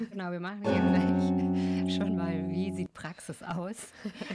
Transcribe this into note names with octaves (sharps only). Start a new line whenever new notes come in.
F#2 C4 F#4 G#4 C#5 A5